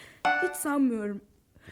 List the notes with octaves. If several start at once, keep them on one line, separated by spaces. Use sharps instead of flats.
D4 F#5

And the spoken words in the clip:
Hiç sanmıyorum.